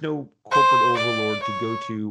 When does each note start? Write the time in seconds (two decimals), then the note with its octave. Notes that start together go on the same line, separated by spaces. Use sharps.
0.51 C5
0.97 D5
1.43 C#5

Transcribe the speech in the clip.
no corporate overlord to go to